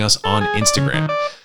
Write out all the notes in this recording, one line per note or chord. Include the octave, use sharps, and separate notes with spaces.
A4
G#4
D5
C#3
D#3
D5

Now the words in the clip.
us on Instagram.